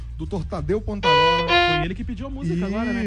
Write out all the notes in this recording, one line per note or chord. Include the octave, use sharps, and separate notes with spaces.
B4
F4